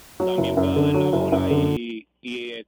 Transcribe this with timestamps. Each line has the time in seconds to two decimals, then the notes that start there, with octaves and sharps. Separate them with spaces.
0.20 F#3
0.38 F#1
0.57 F#2
0.76 D3
0.94 F#3
1.13 F#1
1.32 F#2
1.51 D3